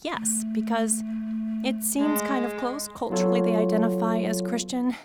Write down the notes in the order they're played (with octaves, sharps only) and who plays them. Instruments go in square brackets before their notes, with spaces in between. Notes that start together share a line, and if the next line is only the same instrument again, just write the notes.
[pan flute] A3
[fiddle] G#3
[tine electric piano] F#3 B3 F4 A4 C#5